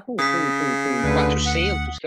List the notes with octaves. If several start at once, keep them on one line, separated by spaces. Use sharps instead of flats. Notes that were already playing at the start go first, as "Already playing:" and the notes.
C#3 D#6 B6
D2 D3 B4
F#5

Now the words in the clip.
com, com, com 400, que